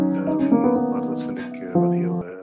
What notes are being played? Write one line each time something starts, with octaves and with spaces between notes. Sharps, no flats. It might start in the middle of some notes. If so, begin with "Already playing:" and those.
Already playing: F#3 C#4 D#4
D#4
C#4
A#3
B3
B3
F3